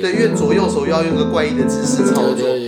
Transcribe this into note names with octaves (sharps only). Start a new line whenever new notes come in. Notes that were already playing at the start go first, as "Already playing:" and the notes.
E3 G3 B3
F#3 A3
E2
F#3 A3
E2
E3 F#3
E2 A3 C4
E2
B3
D3 A3 C4
D3 B3
C4
G3 B3
D3 A3 C4